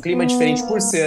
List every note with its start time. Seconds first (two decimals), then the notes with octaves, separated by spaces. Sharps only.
0.10 B3
0.58 A#3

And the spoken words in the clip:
clima diferente por ser